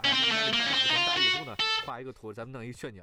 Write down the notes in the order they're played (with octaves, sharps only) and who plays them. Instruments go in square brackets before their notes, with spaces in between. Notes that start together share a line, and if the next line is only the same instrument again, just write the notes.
[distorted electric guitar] C#4
C4
A#3
A3
A#3
C#4
C4
D#4
F4
F#4
A4